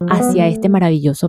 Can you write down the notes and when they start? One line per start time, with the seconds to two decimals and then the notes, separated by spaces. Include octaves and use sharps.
0.01 F3
0.10 G#3
0.20 B3
0.29 F#3
0.38 A3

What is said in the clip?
hacia este maravilloso